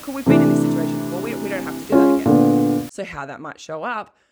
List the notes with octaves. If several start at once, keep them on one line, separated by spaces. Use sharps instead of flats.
C3 E3 A3 D4
G#3 C#4 F4
A#2 D3 B3